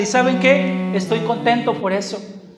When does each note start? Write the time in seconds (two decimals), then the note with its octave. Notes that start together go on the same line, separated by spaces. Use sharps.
0.12 F#3
1.06 E3
1.38 D3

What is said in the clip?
y ¿saben qué? Estoy contento por eso.